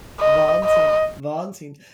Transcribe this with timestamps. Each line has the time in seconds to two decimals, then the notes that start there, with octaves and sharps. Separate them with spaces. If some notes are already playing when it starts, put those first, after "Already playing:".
0.20 D#5
0.64 D#5